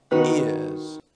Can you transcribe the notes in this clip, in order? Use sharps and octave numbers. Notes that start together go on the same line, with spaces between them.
D#3 B3 D#4 F#4 B4